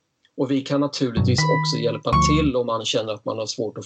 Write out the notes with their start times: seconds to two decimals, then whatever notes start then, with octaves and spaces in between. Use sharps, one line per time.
1.17 G2 B2 F#3
1.38 D#3 B5
2.13 D2 F3 C#6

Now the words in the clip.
Och vi kan naturligtvis också hjälpa till om man känner att man har svårt att